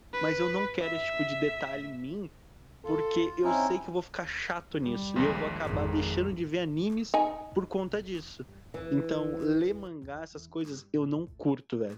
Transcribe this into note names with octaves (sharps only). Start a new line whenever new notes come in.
B4
E5
F4 A4
C4 C#4 D#4 E4
G3
A#1 D#2 G#2
G#1 F2
D#4 G#5
E3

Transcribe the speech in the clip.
Mas eu não quero esse tipo de detalhe em mim, porque eu sei que eu vou ficar chato nisso e eu vou acabar deixando de ver animes por conta disso. Então, ler mangá, essas coisas, eu não curto, velho.